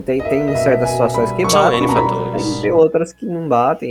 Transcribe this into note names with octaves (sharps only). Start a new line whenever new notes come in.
D#5
A#3 E5
D#5
B2 E5
B2 G#5
G3 B5
A#3 C#6
B2 C#6
B5
A#5
B5
G3
G#2